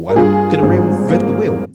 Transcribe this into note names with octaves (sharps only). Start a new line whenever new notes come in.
A#4
G2 F4 G#4
G#1
A#3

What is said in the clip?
Why are we going to reinvent the wheel?